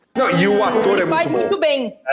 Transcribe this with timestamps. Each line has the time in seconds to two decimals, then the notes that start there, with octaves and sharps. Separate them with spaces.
0.15 C4
0.32 C#4
0.49 C4
0.66 B3
0.74 A3
0.82 A#3
1.36 A#3